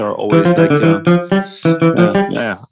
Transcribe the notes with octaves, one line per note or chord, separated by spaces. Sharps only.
E3
F3
E3
D3
E3
F3
G3
E3
E3
F3
G3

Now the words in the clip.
are always like yeah, yeah.